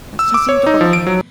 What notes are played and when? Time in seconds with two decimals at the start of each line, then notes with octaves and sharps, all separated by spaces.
0.19 E6
0.34 D6
0.49 C#5
0.66 D#4
0.81 F3
0.93 D7
1.07 F#3